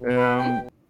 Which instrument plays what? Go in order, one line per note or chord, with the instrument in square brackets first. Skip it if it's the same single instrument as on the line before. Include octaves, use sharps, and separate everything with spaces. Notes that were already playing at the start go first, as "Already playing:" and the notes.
Already playing: [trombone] B2
[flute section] B4
G5